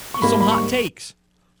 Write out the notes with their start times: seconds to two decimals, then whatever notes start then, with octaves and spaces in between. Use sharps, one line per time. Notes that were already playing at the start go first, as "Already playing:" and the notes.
0.14 C#6
0.22 G#2 G3 A#3 B5
0.40 B5
0.52 C#6